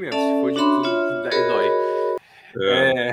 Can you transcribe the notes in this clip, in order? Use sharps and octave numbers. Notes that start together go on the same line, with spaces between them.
C#4 A4 D5 E5 A5
D4 F#4 C#5 E5 B5 C6
F4 C#5 E5
F#4 G#4 A#4 C#5 D#5 B5